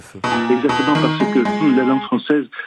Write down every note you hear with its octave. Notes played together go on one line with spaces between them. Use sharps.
B2
A#2
B2
D#3
G#3
G#3